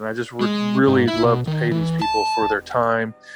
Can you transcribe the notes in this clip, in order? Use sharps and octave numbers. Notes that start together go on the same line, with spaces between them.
G#3
G#2
E4
B2
D#3
E3
A5